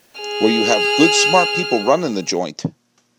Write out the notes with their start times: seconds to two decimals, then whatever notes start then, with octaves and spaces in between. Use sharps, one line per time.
0.21 G#4 F6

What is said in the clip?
where you have good, smart people running the joint,